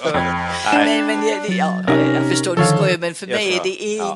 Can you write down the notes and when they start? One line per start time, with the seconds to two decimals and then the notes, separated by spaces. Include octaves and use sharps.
0.14 F2 G5 B5 G#6
0.72 D4 E7
1.48 F#3 A6
1.88 C3 C#4 D#4 G4 A#4 A#6
2.57 D3 D#3 F3 A4 C#5 F5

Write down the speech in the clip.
Nej, men det, det, ja, jag förstår du skojar, men för Jag mig är det Ja.